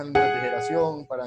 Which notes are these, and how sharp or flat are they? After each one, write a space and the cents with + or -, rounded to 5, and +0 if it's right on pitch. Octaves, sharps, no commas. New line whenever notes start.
G#4 +0 F#5 +0